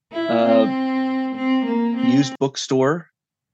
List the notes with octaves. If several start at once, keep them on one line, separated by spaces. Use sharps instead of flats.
E4
C4
C4
A#3
C4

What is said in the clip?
uh, used bookstore,